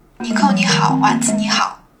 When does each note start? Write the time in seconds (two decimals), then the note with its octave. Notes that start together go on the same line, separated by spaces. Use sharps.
0.20 A#3
0.31 G#3
0.40 G3
0.50 F3
0.69 D#3
0.89 C4
1.08 A#3
1.28 G#3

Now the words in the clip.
尼寇你好，丸子你好，